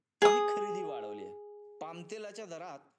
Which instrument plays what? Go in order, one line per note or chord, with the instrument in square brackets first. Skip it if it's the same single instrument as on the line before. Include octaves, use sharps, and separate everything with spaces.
[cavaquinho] G#4 D#6